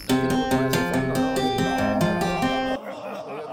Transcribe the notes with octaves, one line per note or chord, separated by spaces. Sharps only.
C3
C4
C3
F3
C3
C4
G4
C4
G#2
F3
G4
C4